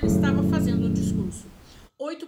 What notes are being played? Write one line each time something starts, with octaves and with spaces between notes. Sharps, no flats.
D#1 F#2 A2 C#3